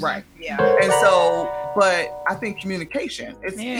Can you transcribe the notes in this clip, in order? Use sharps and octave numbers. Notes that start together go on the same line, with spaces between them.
A4 A#4 C5 C#5 F#5
D5 F#5 A#5 B5